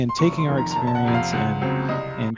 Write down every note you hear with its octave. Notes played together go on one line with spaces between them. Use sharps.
C6
F1 C#6
C6
F2 D#3 A#3
A#5
A#5
F1 A5
A5
F#5
F2 C3
F5
C#2 F#5
C#3 F#3 C4
C2 D#5